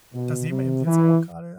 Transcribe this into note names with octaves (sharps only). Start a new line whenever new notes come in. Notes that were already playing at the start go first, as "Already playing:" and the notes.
B2
C3
E3